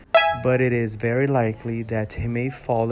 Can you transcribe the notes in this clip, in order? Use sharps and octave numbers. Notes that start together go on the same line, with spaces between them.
E5 G#5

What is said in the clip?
But it is very likely that he may fall